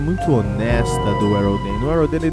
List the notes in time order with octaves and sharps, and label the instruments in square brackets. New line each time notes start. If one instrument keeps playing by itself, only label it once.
[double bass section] D#2 C3 F3 [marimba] F5
[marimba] F#4 A#4 F#5 [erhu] B5